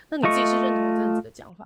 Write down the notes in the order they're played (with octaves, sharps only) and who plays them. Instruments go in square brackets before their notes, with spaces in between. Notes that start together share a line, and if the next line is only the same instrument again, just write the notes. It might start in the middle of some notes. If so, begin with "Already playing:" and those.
[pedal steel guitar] A3 F4 D#5 C#6